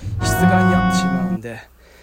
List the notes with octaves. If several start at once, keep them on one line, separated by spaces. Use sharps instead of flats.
F#2 A2
G#1 A#2 E3 E4 F#4
G#2 F3 F#3
D#3 C4